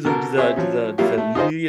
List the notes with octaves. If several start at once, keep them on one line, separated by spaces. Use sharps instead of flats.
B2 D3 A#4
C4 G#4 C#5 E5
F3 F#3 C#4
F#3 G3 A#3 E4 F4 G4
A3
D#4 F4 G#4 C5 D#5